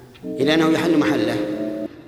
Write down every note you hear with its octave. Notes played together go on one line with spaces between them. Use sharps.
F#3 C4 D#4 A4 D#5
D#4 G#4 C5
A3 D#4 F#4 C#5 E5